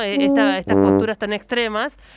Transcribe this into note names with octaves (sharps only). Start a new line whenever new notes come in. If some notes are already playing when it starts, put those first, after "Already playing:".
C#4
G2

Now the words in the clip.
E, esta, estas posturas tan extremas.